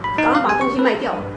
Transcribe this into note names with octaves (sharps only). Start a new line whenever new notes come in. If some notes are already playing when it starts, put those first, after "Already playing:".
B5
D#4
F5
G#5
C#6
B4